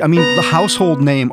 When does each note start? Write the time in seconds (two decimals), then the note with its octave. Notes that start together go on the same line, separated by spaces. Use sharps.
0.17 B3 A#5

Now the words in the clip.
I mean, the household name